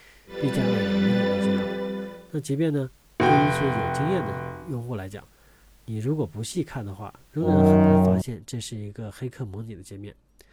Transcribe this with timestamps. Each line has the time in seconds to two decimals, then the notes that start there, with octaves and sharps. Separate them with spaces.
0.24 F2 G3 B4 A6
3.20 F1 F#4 G5
7.43 F#2 D#3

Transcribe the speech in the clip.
B 加呢也模拟了这样的。那即便呢，对于一些有经验的用户来讲，你如果不细看的话，仍然很难发现这是一个黑客模拟的界面。